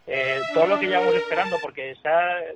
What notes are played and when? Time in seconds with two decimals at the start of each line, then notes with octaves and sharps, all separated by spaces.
0.10 E5
0.48 D4
0.84 A#4
1.28 A5